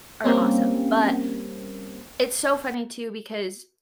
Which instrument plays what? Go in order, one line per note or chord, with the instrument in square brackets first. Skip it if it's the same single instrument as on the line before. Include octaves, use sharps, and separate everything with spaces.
[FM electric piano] G3 A#3 C4 C#4